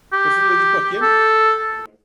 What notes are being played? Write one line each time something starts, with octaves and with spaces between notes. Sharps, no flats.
G4
A4